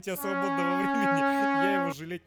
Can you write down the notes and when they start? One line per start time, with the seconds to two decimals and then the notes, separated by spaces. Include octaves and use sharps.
0.18 C#4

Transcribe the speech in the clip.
тебя свободного времени. Я его жалеть